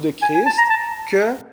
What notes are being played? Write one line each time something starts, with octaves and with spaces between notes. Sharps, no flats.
G#5
G#5
A5
A#5
A5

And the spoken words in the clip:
de Christ, que